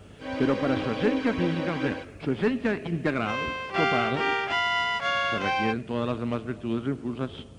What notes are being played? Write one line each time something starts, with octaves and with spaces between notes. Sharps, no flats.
C4 D#4 B4 C#5 G5
C5
G4 F5
G4 A#4
F5 B5
C#5 F5
C5 G5